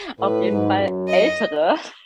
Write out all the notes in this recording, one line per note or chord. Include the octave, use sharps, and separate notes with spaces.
A2 B4
G#2
F#2
D#5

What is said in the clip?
auf jeden mhm. Fall ältere